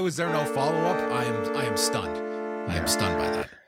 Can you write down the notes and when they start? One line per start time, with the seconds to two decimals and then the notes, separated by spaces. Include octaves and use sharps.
0.21 C6
0.25 A#3 D4 A4 G5 A#5
0.76 A5
0.84 D#5 G5
2.03 A3 D4 F4 A4
2.87 A#5
2.92 A5 C6
3.21 G5 A#5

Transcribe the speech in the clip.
was there no follow up? I am I am stunned. I Yeah. am stunned by that.